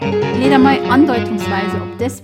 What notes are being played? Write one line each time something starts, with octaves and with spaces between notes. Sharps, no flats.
C#3 A#4
G#4
C#3 F#4 A#4
F#4
D#3 F4 G#4
F#3
F#3
G#3
F#3